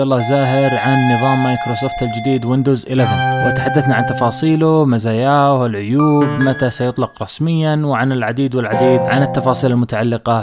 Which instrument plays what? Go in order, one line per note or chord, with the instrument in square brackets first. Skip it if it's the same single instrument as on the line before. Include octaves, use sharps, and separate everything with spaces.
[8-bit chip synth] F5 [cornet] G#5
[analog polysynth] C3 G5
[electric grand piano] D6
D3
G#6
[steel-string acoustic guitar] B2 F3 B4 C5 G5 A#5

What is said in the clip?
الله زاهر عن نظام مايكروسوفت الجديد ويندوز 11 وتحدثنا عن تفاصيله مزاياه والعيوب متى سيطلق رسميا وعن العديد والعديد عن التفاصيل المتعلقة